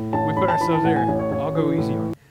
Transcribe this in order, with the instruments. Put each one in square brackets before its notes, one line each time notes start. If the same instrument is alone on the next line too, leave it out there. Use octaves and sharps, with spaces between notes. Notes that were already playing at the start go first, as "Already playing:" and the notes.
Already playing: [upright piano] A2
A1 A5
A1 B5
A5
E3 B5
A5
A2 F#5
G#5
A1
C#5
A1 C#5
E3
A2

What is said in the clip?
we put ourselves there. I'll go easy on you.